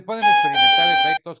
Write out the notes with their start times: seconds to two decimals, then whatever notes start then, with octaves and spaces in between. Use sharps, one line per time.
0.22 G#5
0.55 G5